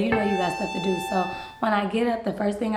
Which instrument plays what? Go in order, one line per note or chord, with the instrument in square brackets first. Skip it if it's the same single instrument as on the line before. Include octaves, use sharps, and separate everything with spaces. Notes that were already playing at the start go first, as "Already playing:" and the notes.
[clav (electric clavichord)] A4 [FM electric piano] G5 [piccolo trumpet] A5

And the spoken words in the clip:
You know you got stuff to do." So when I get up, the first thing